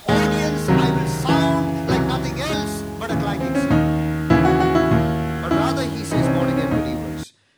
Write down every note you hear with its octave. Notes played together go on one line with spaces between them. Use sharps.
D#2 D#3 G#3
C#2 C3 D#3 F#3
F#2 C#3 E3
C#2 C3 E3 F#3
F#2 E3 G#3
D#2 C#3 E3
C4
C#4
D#2 D#3 D#4
D#2 C#3 E3 E4
F#4
F#4
E4
D#2 D#3
F#2 D#3 E4
C2 C3 E3 D#4
C4
C#4
C4
C#4
D#2 D#3 D#4